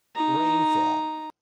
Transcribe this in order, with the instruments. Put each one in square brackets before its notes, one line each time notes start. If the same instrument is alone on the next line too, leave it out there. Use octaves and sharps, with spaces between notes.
[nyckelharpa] D#4 A#5